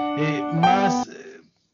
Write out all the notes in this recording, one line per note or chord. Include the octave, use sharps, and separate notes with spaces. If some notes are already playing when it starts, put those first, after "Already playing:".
Already playing: D4 F#5
B3 G5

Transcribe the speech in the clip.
eh, más,